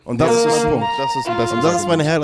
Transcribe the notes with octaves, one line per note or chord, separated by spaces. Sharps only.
A#3
A#5
F4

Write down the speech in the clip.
Und das ist mein ein, Punkt. Das ist ein besseres Und das ist meine Argument.